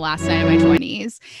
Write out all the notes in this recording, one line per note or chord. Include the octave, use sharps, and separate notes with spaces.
F#2 E3 C#5